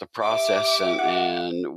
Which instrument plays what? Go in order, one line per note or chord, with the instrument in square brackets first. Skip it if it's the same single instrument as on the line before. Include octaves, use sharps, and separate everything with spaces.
[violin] G4 E5 [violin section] D6
[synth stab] F#5